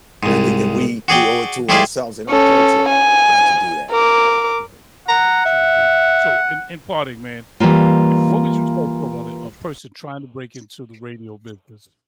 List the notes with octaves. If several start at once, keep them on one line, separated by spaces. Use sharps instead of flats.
C2 G#2
F#4 G#4 D5 G5
G3 A3 E4 F4 G#4 D5
C#4 A4
G#5
A#4 D6
F#5 A#5
E5
E3 G3 A3 A#3 F4